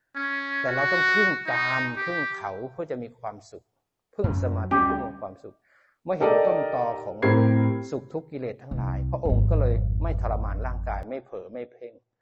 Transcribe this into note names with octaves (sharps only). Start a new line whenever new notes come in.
C#4
F#4
D#4
G4
F#2
D2 G3 C#4 G4
D#4 G4 A4 A#4 D5 D#5
A2 C4 G4 A#4 G#6 C7
C2
G#1 F2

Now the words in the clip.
แต่เราต้องพึ่งกามพึ่งเขาเพื่อจะมีความสุขพึ่งสมาธิเพื่อมีความสุขเมื่อเห็นต้นตอของสุขทุกกิเลสทั้งหลาย พระองค์ก็เลยไม่ทรมานร่างกายไม่เผลอไม่เพ่ง